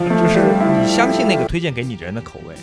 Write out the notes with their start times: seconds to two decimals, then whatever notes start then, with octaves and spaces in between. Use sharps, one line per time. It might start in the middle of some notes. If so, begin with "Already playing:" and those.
Already playing: F3
0.10 A3
0.35 G3
0.60 E4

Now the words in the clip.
就是你相信那个推荐给你的人的口味。